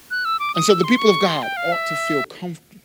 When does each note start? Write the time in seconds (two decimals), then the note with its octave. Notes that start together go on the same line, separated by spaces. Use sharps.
0.11 F#6
0.25 E6
0.40 D6
0.55 D#6
0.69 E6
0.84 C6
0.98 C#6
1.28 C6
1.42 G5
1.57 F5
1.72 E5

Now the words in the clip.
And so the people of God ought to feel com-